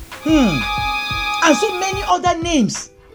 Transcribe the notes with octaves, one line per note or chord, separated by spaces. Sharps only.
G#5 D6 D#6